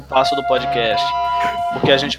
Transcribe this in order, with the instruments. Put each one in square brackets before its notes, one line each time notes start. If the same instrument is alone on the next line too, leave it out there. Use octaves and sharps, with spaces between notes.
[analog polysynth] F5
[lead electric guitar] C#3
B5
F3 A#3